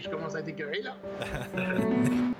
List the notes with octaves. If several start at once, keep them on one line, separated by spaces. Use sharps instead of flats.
G3
G3
F#3
A3
B3